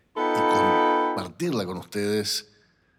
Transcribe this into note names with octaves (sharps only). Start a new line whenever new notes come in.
B3 D#4 F4 A4 G5 B5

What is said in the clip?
y con compartirla con ustedes,